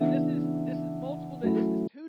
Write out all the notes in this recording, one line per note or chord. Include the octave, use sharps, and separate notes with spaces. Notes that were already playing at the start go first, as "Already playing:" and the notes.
Already playing: C#3 E3 B3 D4 E5
F#3 A3 C#4 E4